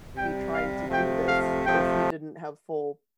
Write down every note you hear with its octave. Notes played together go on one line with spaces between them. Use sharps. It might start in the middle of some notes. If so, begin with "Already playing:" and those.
C3 G3 G5
F5
C3 F3 A3 G5
F5
C3 F3 A3 G5